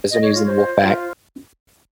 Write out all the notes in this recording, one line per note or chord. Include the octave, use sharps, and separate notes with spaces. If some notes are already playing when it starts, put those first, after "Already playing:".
D#5
C#5
F4
C5
F4